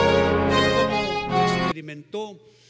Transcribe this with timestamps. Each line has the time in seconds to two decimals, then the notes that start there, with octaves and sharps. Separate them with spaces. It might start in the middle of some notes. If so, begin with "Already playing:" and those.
Already playing: F2 C#3 G#3 A#4 C#5
0.50 C5 D#5
0.89 G#4
1.28 C3 F3 G#3 F#4